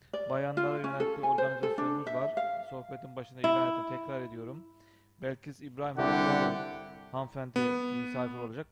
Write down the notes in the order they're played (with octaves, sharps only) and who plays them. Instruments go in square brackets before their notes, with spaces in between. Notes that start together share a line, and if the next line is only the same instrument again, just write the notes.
[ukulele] D5
F4
C#4
A4
G#5
C5
A4
D4
E5
F5
[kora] E4
[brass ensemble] C2 D3 E4 G4 F#5
[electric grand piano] B3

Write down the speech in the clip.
bayanlara yönelik bir organizasyonumuz var. Sohbetin başında ilan ettim, tekrar ediyorum. Belkıs İbrahim Hakkıoğlu hanımefendi misafir olacak.